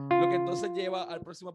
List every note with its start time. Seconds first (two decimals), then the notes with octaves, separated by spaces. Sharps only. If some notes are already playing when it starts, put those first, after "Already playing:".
Already playing: C#3
0.11 F4